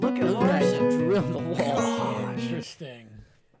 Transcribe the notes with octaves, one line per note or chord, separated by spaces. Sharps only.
B3 C#4 F4
B2 D#4 F#4
F#3 F4 G#4
B2 G#4 B4
B3
B2
B2
B2
A#3
A#3 A#4 C#5
B2
B2
A#3